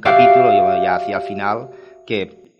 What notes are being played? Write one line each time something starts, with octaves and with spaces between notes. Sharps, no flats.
F#4 G4 D5 E5 F5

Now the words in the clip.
capítulo, yo ya hacia el final, que